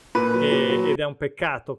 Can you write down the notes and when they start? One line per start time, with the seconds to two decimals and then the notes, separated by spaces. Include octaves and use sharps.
0.15 A#2 B4
0.34 F#3
0.51 A#2
0.69 F#3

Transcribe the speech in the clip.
e, ed è un peccato.